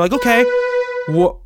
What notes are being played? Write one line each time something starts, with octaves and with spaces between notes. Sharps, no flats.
B4